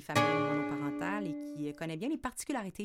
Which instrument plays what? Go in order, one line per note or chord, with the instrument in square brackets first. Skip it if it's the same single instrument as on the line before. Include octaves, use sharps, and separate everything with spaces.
[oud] D4 G#4 C#5